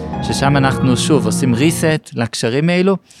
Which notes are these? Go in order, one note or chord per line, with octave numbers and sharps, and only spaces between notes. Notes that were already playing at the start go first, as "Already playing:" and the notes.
Already playing: D#2 F#3 C4
C2 G#5
G#5
A#2
F6
C#6
F3 D#6
A#3
F2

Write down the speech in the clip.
ששם אנחנו שוב עושים reset לקשרים האלו,